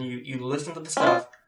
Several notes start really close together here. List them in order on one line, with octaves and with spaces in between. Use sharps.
C#4 C4 E4 F4